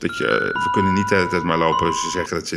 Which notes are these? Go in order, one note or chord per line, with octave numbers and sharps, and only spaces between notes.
F6
F#6
B5
B5
C6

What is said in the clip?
Dat je, eh, we kunnen niet de hele tijd maar lopen ze zeggen dat ze